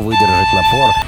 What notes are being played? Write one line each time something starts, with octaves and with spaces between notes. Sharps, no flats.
A5